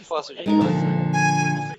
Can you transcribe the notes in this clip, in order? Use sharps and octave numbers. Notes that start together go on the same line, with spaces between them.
G#3 D#4 A#4
A#2 D3 F3
G#5